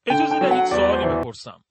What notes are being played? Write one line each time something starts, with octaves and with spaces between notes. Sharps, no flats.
D3 G5
G5
F#3
F#5
E2 D5
C5
E3